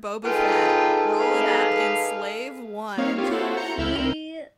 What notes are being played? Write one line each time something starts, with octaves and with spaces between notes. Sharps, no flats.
D#4 F4 G#4 A4 B4 G5
B4 F5
A#3 C4 D#4 C#5 F5
F4 G4 C#5 F5
E4 F#4 A4 C5
A#5 G6 C#7
C#2 E4 E6 F6 G6
C4 A#4